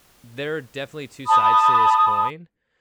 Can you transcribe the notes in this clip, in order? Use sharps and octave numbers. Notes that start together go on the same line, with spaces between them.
A5 B5 D#6